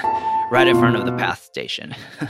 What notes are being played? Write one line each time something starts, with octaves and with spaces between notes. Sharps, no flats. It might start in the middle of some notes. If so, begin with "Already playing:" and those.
A5
F4
B2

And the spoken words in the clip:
right in front of the PATH station.